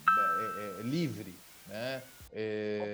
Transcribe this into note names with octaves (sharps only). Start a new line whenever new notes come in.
E6 G6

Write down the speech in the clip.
é, é, livre, né? É...